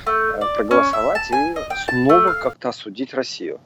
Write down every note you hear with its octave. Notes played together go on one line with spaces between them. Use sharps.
A3
D5
C#4
E5
A5
G#5
D#5
G5
A5
A3
F5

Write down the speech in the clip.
э, проголосовать и снова как-то осудить Россию.